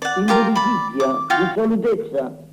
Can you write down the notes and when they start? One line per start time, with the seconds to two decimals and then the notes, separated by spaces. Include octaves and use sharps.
0.02 D5 F#5
0.28 F4 G4 A#4 A#5
0.56 D5 B5
1.00 D6
1.30 F4 F#4 F5 G5